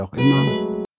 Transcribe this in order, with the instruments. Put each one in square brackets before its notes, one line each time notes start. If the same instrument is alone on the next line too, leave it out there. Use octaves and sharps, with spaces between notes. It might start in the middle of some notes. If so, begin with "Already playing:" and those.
[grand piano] F#3 G#3 [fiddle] B4
[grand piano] A3
F#3 G#3